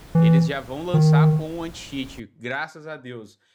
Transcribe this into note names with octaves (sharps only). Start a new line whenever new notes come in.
E3
D#3